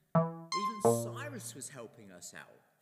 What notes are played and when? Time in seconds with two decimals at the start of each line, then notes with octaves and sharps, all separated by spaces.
0.15 E3
0.52 C6
0.85 A#2